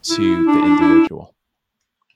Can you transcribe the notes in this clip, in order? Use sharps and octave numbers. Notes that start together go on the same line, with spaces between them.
E4
E4
D4
D4
E4